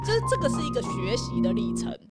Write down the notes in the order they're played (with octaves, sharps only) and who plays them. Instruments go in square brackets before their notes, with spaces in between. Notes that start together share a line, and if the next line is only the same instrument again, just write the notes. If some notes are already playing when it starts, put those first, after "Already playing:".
Already playing: [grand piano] C2 A#5
C6
A#2 F3 A#3
D#6
C2 C#6
A#2 F3 A#3